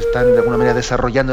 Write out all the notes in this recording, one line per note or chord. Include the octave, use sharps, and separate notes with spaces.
A#4
B4
A#4
A4